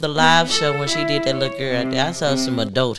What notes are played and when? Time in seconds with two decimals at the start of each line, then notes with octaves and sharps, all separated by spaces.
0.15 B3
0.50 A4
0.88 E4
1.33 C#5
1.65 C3
2.25 C3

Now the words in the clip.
the live show when she did that little girl out there, I saw some adult